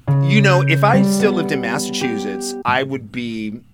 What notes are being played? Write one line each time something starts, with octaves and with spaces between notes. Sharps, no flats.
C#3
G6
G3
B3
G4